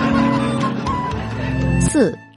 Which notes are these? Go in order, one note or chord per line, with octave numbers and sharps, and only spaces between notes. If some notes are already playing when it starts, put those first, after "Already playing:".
Already playing: C3 D#3 A#3 C#4
C2 C3 F3 C4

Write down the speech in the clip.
四，